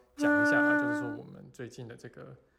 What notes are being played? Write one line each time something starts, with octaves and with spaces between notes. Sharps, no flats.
D4